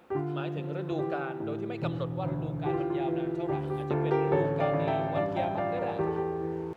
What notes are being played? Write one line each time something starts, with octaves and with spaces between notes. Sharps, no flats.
G4
D3 F4
F3
F4
E3 G4
A2
E1
D2
E3 G4
F4
F4
E3
D2 G4
G4
D2 F4 A4
G4 A#4
A1 A4 C#5
D5 F5
A1
E5 G5
G2 D5 F5
E5 G5
F3 D5 F5
A#4 D5
E2 G4
A4
G4
E3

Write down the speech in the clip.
หมายถึงฤดูกาลโดยที่ไม่กำหนดว่าฤดูกาลมันยาวนานเท่าไหร่ อาจจะเป็นฤดูกาลในวันเกียรติก็ได้